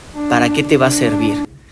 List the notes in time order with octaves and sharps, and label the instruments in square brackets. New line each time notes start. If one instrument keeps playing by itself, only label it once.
[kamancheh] D4
D4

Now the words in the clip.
para qué te va a servir.